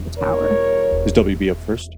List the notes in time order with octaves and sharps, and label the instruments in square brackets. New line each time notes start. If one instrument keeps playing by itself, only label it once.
[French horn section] E2 B2 G3 A#4 C#5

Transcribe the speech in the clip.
the tower Is WB up first?